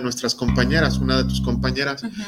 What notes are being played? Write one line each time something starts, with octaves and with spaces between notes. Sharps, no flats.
C2